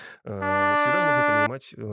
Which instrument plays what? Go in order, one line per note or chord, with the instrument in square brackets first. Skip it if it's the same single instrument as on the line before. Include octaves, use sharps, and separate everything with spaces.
[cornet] D4